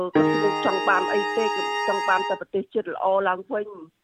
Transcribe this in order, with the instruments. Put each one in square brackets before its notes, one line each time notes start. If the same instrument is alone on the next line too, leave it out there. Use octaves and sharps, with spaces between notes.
[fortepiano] D#3 [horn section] G#4 A#5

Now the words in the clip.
គាត់មិនចង់បានអីទេគឺចង់បានតែប្រទេសជាតិល្អឡើងវិញ